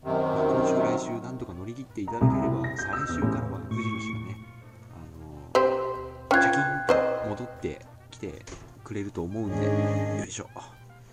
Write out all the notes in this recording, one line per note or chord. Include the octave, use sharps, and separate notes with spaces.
F#2 C3 D#3
A#5
C2
E4
A#6
G6
E6
E2
A1
A2 C#6
C4 G4 C5
C#4 F4 G5 F#6 G#6
C4 C5 D#5
G#2 D#3 C#4 D4 G#4 D#5